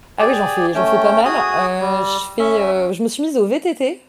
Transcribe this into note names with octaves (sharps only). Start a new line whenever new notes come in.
G4 G#4 D5
A3 C#4 G5
F#4 G#4 D#6
G3
C#4 E5